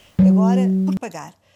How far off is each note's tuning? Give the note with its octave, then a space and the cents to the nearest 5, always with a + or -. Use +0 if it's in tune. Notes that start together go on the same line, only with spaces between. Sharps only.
F#3 +40